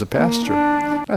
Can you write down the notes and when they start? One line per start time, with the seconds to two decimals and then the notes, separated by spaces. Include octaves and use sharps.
0.15 A#3
0.46 D4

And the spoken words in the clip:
a pastor? I